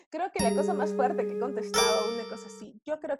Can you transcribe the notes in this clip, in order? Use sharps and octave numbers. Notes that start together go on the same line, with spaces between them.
G3 G#4 A#5
A4 A#4 D6